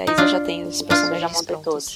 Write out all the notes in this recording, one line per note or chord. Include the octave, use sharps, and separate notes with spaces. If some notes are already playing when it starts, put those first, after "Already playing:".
D#4
D4 F4
D4 F4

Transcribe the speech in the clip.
a Isa já tem os Isso, personagens já montei prontos.